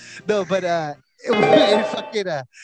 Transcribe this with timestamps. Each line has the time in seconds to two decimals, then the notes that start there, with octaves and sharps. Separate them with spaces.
1.33 G#4
1.43 G5
1.53 D#5
1.63 D5
1.73 A5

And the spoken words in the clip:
no, but uh it, it fucking uh